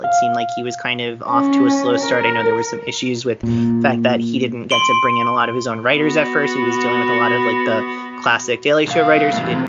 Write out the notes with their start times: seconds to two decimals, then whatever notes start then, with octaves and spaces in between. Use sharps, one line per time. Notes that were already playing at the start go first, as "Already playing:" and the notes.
0.04 F5
1.30 C#4
2.01 A#4
3.43 A#2
4.71 C6 D7 G7
5.94 B3 F#4
8.87 C2 F5
9.33 E2 A2
9.51 C3 E3